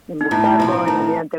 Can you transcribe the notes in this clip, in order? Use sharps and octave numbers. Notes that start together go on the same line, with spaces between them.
D#4
A2 E4
E4
F3 A3 C4 E4
A2 E4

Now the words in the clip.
en Bursaco, en Almirante